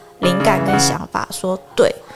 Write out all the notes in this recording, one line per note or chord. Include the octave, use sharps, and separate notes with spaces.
C#3 D5
C#3 E5
E3
F#5
C#3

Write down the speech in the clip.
灵感跟想法，说，对